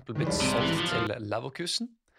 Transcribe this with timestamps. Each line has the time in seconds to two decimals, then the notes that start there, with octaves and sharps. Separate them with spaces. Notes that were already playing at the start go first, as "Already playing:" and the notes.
0.15 D#3 E3
0.27 B1 G#2 G3
0.41 C3
0.61 E3
0.78 F3
0.91 B2 A#3 A6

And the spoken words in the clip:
blitt solgt til Leverkusen.